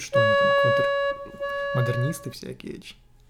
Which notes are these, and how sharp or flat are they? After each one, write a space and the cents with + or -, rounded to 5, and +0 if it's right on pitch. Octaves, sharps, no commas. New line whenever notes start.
C#5 +20
C#5 +25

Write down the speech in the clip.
что они там контр... Модернисты всякие.